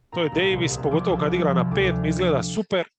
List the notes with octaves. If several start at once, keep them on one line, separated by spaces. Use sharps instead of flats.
A#2 A#5
C2
C2
C2
F3 D6
C2
C2
F3
D2 D6